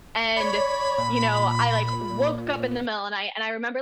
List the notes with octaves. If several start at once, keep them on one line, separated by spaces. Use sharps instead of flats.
C#5 D5 B5
A#2